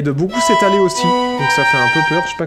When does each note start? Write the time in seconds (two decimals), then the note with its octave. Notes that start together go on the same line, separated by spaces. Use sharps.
0.30 E5 B5
0.96 B3 B5
1.40 G5 A#5